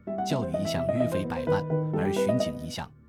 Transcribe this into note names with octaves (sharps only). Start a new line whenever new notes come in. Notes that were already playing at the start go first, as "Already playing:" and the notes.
G3 E5
F#5
C4 E5
C5
E3 D#5
E5
C3 E5
D#5
E5
E3 D#5
C5
B3
C5
D#3 B4
D#3 B4
G3 A4
G4
C4 B4
D#5
B3 D#5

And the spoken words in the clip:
教育一项约费百万，而巡警一项，